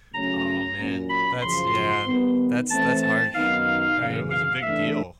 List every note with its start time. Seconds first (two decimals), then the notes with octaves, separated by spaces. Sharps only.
0.13 C#3 F#3 A3 C#4 A#5
0.78 A#2 F#3 A#3 C#4
1.09 B5
1.42 F#2 C#3 F3 C6
2.05 D#3 G3 B3
2.69 E3 A3 C4 A5
3.02 A5
3.34 F#2 D#3 F#3 B3 D#4 F5
3.98 F#2 C#3 E3
4.30 F5
4.62 C3 E3 A3 D4 E5